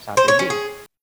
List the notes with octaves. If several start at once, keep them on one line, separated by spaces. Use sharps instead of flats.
C5
C#5
C#4
G#4